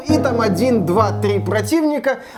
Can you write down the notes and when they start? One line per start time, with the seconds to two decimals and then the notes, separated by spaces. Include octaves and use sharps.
0.09 G2 C#3 B3 C4 D#4 E4
0.98 G#2